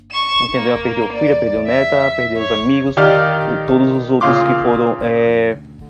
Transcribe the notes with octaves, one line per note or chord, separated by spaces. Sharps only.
C#6 E7
A#3
D5
E5
C#5
D#3 D#4 G4 D5 F5 F6
A#2 C#3 F5 C6 D6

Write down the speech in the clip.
entendeu? Ela perdeu filha, perdeu neta, perdeu os amigos, todos os outros que foram é,